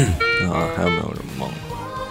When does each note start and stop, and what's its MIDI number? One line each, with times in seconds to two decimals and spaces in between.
0.20 0.43 70
0.53 0.78 52
0.86 0.97 69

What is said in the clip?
啊还有没有什么梦？